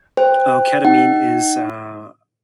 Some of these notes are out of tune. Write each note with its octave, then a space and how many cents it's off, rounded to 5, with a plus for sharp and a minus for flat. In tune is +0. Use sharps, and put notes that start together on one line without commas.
C5 -5 G5 +15
D#4 +0 F#5 +35